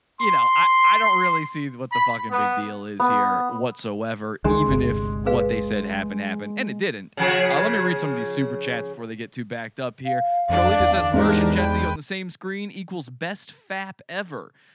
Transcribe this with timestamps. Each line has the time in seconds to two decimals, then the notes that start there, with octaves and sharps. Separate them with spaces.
0.19 C6
1.90 B5
2.30 B3
3.00 B3
4.44 C#2 D3 D#3 G#3 D4
4.69 G1 D2 C3
5.26 G#4 B4 F5
7.17 C#3 F3 G#4
10.06 F5
10.49 F2 D4 D5
10.80 E2
11.14 E2 G#2 G#3 D4 G4 A#4
11.54 B4 G5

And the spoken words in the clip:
you know, I, I don't really see what the fucking big deal is here whatsoever, even if what they said happened, happened, and it didn't. Uh, let me read some of these super chats before they get too backed up here. Trolita says, Mersh and Jesse on the same screen equals best fap ever.